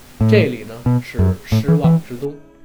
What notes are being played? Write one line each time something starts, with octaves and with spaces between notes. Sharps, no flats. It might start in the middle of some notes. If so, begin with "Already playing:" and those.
A2
B2
F#2
A2
E3
E3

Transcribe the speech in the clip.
这里呢是失望之冬。